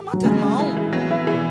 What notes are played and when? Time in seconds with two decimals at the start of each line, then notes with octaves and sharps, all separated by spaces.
0.13 F#3
0.25 C#3 G#3
0.42 C#3
0.59 E3
0.77 E3
0.93 F#3 B3
1.11 E4
1.27 E3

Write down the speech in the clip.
amar teu irmão.